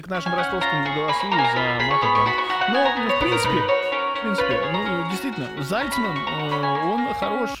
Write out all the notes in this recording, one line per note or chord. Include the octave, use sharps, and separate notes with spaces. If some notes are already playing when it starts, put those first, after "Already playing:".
C#4
G#5
C#4 F#5
F4 A#5
G#4 C#6
A#3 B5
B5
A#3 A#5
G#5
A#5
F4 B5
G#4 B5
C#6
B3 B5
C#6
F#4 B5
C#6
F#4 A#5
F#5
B3 G#5
A#5
B3
C#5
B3 B4
A#4
D#4 B4
F#4 C#5
C#4 A#4
C#4
F4 B4
C#5
G#4
A#5
C#4
F#4
F#4
C#4
C#4 A#5
B5
F#4
C#6
F#4 A#5
F#5
C#4 B5
G#5
A#3
A#3
C#4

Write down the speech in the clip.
к нашим ростовским голосую за Мата Бенд. Но, ну, в принципе, в принципе, ну, действительно, Зальцман, э, он хорош